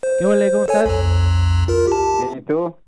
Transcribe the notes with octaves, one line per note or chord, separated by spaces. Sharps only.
C5
A4 C#5 G#5
B1 F2
F4 A#4
G4 A5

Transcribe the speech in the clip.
¿Qué huele? ¿Cómo estás? Bien, ¿y tú?